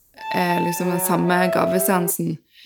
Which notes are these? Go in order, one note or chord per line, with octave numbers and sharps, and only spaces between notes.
A5
F#3
E5
G3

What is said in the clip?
eh, liksom den samme gaveseansen.